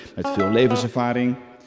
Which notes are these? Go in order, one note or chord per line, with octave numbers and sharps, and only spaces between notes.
C#4
E5
B3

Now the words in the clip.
met veel levenservaring,